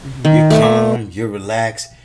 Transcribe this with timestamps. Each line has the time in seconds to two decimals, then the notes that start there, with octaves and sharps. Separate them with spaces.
0.25 D#3
0.50 A3